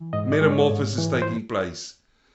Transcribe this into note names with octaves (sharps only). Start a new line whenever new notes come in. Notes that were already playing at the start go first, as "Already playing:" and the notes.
Already playing: E3
G#2 D#5
D5
G#3
C#5
G#2
E3
C5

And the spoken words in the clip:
metamorphosis taking place.